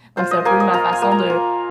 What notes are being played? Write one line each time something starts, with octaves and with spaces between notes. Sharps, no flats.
F4 C5
D#5
A#3 G#5
D#5
F4 A#5
G#5
A#3
A#5
F4